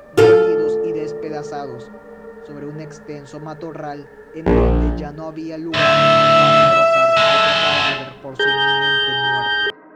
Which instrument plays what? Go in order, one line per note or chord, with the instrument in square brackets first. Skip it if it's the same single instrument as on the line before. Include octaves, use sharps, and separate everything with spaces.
[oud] F4 A4
[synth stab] A#1
[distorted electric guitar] D2 A2 [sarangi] E5
[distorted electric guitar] G#3 A4
[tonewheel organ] G#4 A#5 G6